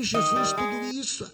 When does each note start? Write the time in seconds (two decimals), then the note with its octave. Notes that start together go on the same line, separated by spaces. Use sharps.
0.14 D#3 D#5
0.36 G3
0.57 G#3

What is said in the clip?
em Jesus tudo isso,